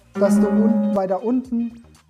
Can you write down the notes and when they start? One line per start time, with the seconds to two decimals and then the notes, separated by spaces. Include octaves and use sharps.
0.15 G3
0.25 G#3
0.35 C#4
0.44 G#3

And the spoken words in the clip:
dass du un weiter unten